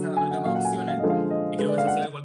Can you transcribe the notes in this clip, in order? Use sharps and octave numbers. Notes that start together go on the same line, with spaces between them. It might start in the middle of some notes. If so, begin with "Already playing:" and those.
Already playing: D3 F#3
G#5
F#5
A#2 F#3 F5
F#5
G#5
F#5
F5
D3 F3 G#3 D#5
F5
D#5
D3 G#3 B4
D5
F5
F#5